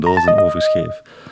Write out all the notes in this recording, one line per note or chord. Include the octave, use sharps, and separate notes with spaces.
A#5
A5
D#5
D#5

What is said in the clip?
dozen overschreef.